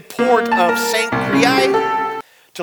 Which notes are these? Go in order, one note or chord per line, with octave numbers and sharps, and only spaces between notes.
A#3
A5
A#4
C2
C#3
G4
A4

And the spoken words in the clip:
port of Cenchreae to